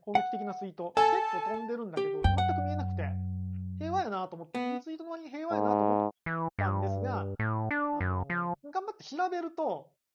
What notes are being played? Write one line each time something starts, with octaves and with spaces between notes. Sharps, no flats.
F#5
A4 G#5 A5
G4
F#2 G5
F#5
B3
G#2
E3
G2
A2
D4
F#2
F3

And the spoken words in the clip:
攻撃的なツイート。結構飛んでるんだけど、全く見えなくて、平和やなと思って、リツイートの割に平和やなと思ったんですが、あの、頑張って調べると、